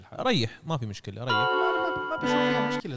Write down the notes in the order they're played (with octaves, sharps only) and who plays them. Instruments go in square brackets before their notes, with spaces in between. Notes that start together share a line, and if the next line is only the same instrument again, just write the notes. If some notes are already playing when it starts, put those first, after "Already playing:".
[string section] F#4 A4 C5 [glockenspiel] B5 F6 F#7
[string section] D3 D4 [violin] B3